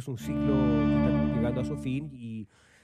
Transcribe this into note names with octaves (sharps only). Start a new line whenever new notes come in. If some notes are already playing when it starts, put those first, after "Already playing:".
D2 D4